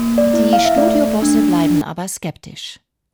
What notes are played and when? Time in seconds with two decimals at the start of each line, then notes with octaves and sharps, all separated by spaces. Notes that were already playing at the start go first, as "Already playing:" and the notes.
Already playing: A#3
0.18 D5
0.34 E4
0.53 F5
0.65 E5
0.77 A3 D5
1.22 D4
1.66 D4